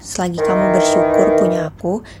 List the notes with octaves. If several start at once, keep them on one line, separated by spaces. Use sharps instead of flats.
D#3 E3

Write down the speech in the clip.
Selagi kamu bersyukur punya aku,